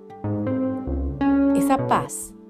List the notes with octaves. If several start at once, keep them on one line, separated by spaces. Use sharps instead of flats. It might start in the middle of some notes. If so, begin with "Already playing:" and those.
G#2
C4
C#2
C#4
B2